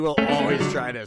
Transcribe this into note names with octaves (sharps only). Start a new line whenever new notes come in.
A3 C#4
B3 D4
A3 C#4
F3 G#3
D3 F#3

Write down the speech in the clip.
will always try to